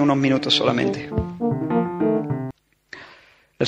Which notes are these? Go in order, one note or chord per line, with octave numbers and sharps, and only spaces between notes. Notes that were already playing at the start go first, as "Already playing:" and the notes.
D3
D3
D3
C3
D3 G3
F3 A3
D3 A#3
C3
D#3
F3 A#3
F3
D#3 A3
D3
C3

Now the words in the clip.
unos minutos solamente. El